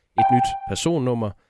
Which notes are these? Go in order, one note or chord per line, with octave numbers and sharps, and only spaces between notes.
G5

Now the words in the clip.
et nyt personnummer,